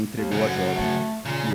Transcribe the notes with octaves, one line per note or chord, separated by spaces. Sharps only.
D#2
G#2 C#3 F#3
A3
A#2 C#3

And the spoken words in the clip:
entregou à jovem, e